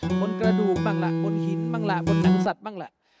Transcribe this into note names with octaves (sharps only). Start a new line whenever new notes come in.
E3
F#3
F#3
E3
E3
F#3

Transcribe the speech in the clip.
บนกระดูกบ้างละบนหินบ้างละบนหนังสัตว์บ้างละ